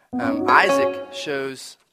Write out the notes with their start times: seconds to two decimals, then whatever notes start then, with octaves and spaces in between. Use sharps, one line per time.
0.13 B3
0.22 C#4
0.31 D#4
0.40 F#4
0.48 G#4 C#5
0.69 C#4
0.79 F#4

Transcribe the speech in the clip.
um, Isaac shows